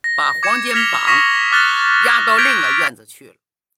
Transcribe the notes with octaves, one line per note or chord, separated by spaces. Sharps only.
A#6
D6 G#6 C#7 E7
F6 G#6 A#6 B6 F7 G7
C#6 D#6 A#6 B6 E7
D6 F6 F#6 A6 G7
G6 G#6 B6 D7 F7 G7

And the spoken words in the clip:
把黄金榜押到另一个院子去了。